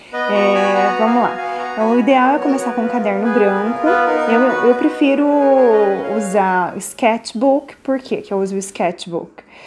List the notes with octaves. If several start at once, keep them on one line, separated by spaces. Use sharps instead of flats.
B3 B4 D#5
F#4 A#5 C#6
F#4 G#5 B5
B3 F#5 A#5
B3
F5 G#5
F#4
B3 F5 G#5
F#4 F#5 A#5
F#4 G#5 B5
B3
B3 A#4 C#5
F#4 A#4 C#5
B3 B4
F4
A#4
B3
G#4 B4
B3
A#4
F4
B3 B4
D#4 A#4
B3 B4
F#4 B4
B3
D#4
C#4
G#4 B4
A#4 C#5
G#4 A#4 C#5
C#4 B4 D#5
C#4
C#5 F5
G#4